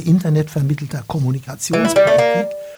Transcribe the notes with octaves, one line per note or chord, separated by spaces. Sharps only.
E3
E4
G3
A3
A#3